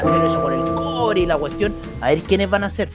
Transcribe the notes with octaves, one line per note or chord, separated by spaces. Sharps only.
E3 C4 A#4 E5 D6